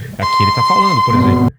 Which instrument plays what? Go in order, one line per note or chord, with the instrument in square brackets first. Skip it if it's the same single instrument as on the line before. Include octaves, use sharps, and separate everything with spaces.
[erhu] C6
[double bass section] G#1 B2 B3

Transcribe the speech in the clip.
Aqui ele tá falando, por exemplo.